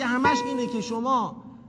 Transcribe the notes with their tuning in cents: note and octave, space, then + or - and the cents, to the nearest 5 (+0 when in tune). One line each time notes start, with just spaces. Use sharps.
B4 -30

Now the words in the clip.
همش اینه که شما